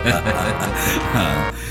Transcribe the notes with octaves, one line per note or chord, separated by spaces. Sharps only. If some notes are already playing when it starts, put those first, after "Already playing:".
Already playing: G4
F2 C#3
F2 C3 D#3 G4 A#4
G#2 A#4 C#5